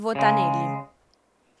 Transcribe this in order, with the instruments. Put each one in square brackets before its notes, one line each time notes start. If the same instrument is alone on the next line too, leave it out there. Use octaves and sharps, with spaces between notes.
[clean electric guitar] C#3 G#3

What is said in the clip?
votar nele?